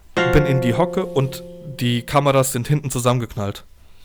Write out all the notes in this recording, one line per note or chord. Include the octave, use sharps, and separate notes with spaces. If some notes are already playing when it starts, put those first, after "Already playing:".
F3 F#4 F5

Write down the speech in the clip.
bin in die Hocke und die Kameras sind hinten zusammengeknallt.